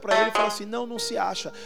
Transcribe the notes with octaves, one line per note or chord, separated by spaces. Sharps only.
A3
G#3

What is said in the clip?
para ele e fala assim: não, não se acha.